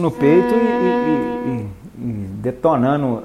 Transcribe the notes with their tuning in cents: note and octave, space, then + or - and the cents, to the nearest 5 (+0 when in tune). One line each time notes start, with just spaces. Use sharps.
B3 -30